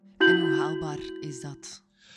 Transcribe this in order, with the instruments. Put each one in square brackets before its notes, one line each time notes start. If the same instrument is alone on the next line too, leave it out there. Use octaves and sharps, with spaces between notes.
[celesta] E4 F#4 G6 F#7